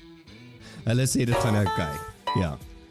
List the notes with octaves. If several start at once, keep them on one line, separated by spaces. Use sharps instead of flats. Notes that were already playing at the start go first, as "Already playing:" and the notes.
F#3 G3 A#3 C#4
A4
D3 B5